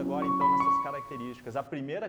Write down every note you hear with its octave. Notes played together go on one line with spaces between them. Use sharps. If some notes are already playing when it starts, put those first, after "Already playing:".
Already playing: F#3 C#4 E4
C#6
B5
C#6